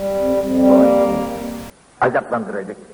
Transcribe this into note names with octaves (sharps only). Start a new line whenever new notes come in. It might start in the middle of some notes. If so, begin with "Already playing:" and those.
Already playing: G3
F2
F2
G3
A#3
D#2